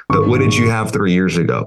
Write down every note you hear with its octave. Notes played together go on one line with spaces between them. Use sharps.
G#1 C#6
G#2